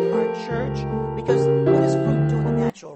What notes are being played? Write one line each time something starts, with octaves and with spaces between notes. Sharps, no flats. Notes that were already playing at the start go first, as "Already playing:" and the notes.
Already playing: F3 G4 A#4
A3
C#2
A3
C#3 G4 A#4
F3 E4 G4
D2
A#3